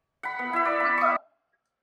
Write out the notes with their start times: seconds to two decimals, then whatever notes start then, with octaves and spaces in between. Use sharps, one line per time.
0.23 F#5 B5
0.39 B3
0.53 E4 E5
0.65 D5
0.80 B5
0.98 C#6 D#6